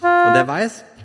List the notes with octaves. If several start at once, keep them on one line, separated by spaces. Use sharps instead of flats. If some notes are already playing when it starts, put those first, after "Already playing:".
F4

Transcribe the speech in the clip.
Und er weiß,